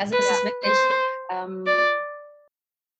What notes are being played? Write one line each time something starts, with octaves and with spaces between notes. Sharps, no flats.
B4
C5
D5